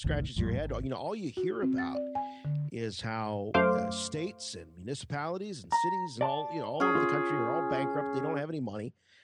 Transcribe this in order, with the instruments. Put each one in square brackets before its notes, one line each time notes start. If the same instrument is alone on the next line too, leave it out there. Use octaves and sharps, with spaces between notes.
[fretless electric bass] F#1 C2 A2 D#3
A1 F2 A2 G3
G#1
[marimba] F#4
C4
A6
D5
G#5
D3
[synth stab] F#2 A3 C5 F5 C6 D6
[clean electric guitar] A#5
D5 A5
[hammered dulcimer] C#4 G#4
[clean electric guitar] F4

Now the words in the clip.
scratches your head, you know, all you hear about is how uh, states and municipalities and cities and all, you know, all over the country are all bankrupt. They don't have any money.